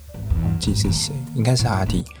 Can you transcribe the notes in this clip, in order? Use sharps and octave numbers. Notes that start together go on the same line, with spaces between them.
G#1
E2
G#1 F#2
D#3 A#3
A2
A#3 D4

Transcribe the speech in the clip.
忘记是谁，应该是阿迪。